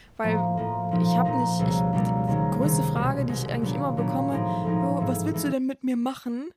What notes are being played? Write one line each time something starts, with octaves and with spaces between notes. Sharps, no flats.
A2 F3 A#3
A2 F3 A#3
A#2 F3 A#3 D#4
A#2 F3 A#3 D#4
C#2 B2 G3 A#3
C#2 B2 G3 A#3
C#2 C3 D#3 G#3
C#2 C3 D#3 G#3
C2 B2 G#3
C2 B2 G#3
A#2 F#3 B3 D4
A#2 F#3 B3 D4
A2 F3 G#3 C4 D#4
A2 F3 G#3 C4 D#4
G#2 E3 G#3
E3 G#3